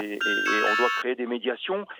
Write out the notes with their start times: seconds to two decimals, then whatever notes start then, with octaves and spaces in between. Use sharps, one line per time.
0.21 F6 G6 F7
0.46 C#6 E6 F6 G#6 C#7 E7
0.65 E6 A6